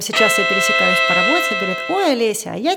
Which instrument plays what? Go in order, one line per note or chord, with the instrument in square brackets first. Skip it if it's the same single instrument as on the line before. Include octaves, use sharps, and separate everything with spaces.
[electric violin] C5 E5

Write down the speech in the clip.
сейчас я пересекаюсь по работе, говорит, ой, Олеся, а я